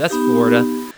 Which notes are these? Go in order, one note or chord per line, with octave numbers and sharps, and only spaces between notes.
B3 D#4 G4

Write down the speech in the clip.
That's Florida.